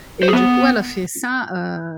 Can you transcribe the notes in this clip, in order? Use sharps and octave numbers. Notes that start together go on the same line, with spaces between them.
C5
G#4
B3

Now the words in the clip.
Et du coup, elle a fait ça